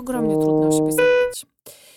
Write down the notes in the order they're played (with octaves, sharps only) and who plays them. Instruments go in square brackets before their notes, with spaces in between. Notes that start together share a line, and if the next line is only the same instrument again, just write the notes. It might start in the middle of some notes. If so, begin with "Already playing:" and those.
[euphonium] D#3
[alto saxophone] B4